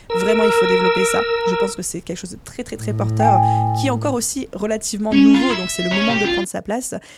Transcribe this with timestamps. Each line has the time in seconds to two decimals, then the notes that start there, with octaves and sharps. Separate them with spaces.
0.10 A#4 E6
2.78 A2
3.19 G5 G#5
5.12 C#4
5.34 F4
5.50 E5
5.91 C#4
6.09 G4
6.26 F4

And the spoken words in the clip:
Vraiment, il faut développer ça. Je pense que c'est quelque chose de très très très porteur, qui est encore aussi relativement nouveau, donc c'est le moment de prendre sa place.